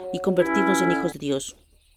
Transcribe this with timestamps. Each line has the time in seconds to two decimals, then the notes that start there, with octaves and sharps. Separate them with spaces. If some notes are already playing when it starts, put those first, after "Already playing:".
Already playing: F#3
0.37 G2 C#4 E4
0.81 D3